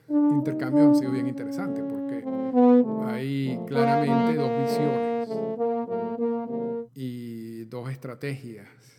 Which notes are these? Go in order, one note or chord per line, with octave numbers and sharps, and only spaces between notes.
D4
A#2 G3 D#4
D4
A#2 G3 C#4
C#4
D3 F#3 A3
A2 F#3 A3 C4
B3
C3 D#3 G3 A3
A#2 F3 A3
A#3
B2 F#3 A3 A#3
A#3
D3 F#3 A3
C#3 F3 G#3 A3
A#3
A2 F#3 A3 A#3
A#3
C3 D#3 F#3 A3 A#3